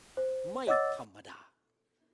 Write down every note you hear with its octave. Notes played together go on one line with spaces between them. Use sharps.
C5
C#5 D#5 F#5 D6 E6 A6